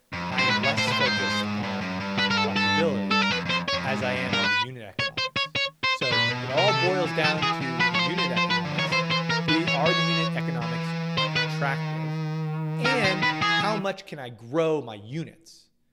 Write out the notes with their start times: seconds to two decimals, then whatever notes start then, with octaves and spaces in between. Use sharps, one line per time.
0.13 F2
0.32 F#2
0.39 A2 C5
0.50 G#2 B4
0.64 A2 C#5
0.78 A2 C5
0.88 B4
0.92 A2 C5
1.01 B4
1.05 G#2 C5
1.18 G2
1.30 G#2
1.63 G2
1.81 F#2
2.00 G2
2.19 B4
2.31 A#4
2.38 A4
2.56 A4
3.11 A4
3.21 A#4
3.31 F2 B4
3.46 F2 C5
3.68 C#5
3.73 F2
3.87 G#2
4.02 G2
4.16 F#2
4.29 G2 A#4
4.44 B4
5.00 C#5
5.18 C5
5.37 C#5
5.56 C#5
5.84 C5
6.02 C5
6.11 A#2 B4
6.30 B2
6.49 C3
6.58 A#4
6.68 C3 A4
6.86 D3
7.05 E3
7.24 F3 A4
7.38 F3
7.43 E3 G#4
7.61 E3
7.80 F3 B4
7.95 C#5
7.99 C5
8.18 C5
8.37 C5
8.50 B4
8.65 D3
8.78 D#3 C#5
8.92 E3 C5
9.11 C5
9.31 A#4
9.49 E3 B4
9.68 C#5
9.86 C#5
10.61 E3
11.18 D#3 C5
11.36 B4
12.85 D3 A#4
13.04 D#3 C5
13.23 D#3 B4
13.42 E3 G#4
13.61 E3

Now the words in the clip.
I am less focused on profitability as I am on the unit economics. So it all boils down to the unit economics. Are the unit economics attractive? And how much can I grow my units?